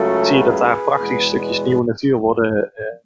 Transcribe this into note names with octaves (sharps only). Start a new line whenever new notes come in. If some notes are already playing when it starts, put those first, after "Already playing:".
Already playing: C#2 C#3 F#3 A3 F#4 A4
G#4 B4
E2 B2 G#3 B3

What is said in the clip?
zie je dat daar prachtige stukjes nieuwe natuur worden,